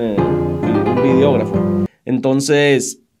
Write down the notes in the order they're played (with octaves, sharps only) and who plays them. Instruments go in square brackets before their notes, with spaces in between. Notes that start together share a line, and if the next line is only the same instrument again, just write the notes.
[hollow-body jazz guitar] F2 D3 F3 F4 G#4
G#2 F3 D4 F4
D#4 G4
F4 G#4
G4 B4
G#2 F3
G2 F3